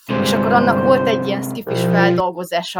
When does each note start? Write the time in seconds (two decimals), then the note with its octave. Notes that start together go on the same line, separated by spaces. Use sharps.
0.10 G1 C3 G#3 C5
1.66 C2 B2 F3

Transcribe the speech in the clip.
És akkor annak volt egy ilyen skifis feldolgozása,